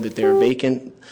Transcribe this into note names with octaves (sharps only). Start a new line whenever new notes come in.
G4